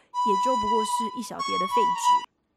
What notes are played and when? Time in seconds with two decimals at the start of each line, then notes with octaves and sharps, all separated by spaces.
0.14 B5
1.39 C#6
1.70 B5
1.94 A#5
2.02 B5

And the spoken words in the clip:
也就不过是一小叠的废纸。